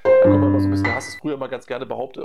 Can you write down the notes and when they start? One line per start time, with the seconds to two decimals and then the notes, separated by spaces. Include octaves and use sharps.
0.05 C5
0.24 G2
0.85 B6